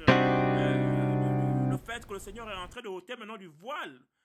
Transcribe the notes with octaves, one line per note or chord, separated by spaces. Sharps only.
C3 G3 C4 D4 D#4 F#4